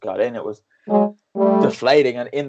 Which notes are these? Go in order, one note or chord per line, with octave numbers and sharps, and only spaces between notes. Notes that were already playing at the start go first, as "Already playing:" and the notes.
F#3 G#3
G3 A3